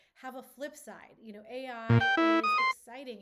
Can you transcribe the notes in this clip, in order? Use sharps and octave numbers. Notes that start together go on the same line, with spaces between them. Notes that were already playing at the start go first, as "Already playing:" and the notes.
A#2
G5
E4
D#6
C6